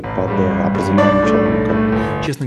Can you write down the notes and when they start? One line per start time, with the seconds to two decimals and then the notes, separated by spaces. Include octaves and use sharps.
0.04 A1
0.28 G2 G3
0.50 A1
0.74 G2 G3
0.98 B1 D4 D5
1.22 A2 A3
1.46 B1
1.69 A2 A3
1.92 G1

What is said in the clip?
под э, определенного человека? Честно